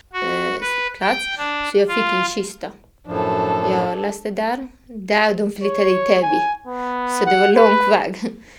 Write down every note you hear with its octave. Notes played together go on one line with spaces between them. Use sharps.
F#4
B4
G5
D4
F4
F#2 A2 F3 D4 A4
C#5
G#5
B3
F#5
B4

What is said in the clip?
eh, plats. Så jag fick i Kista. Jag läste där. Där de flyttade i Täby. Så det var lång väg.